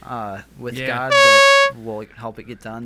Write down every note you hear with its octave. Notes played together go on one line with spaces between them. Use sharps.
C#5